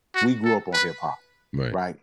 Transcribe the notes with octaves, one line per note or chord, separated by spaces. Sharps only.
F#4
A4
B4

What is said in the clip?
we grew up on hip hop right. Right.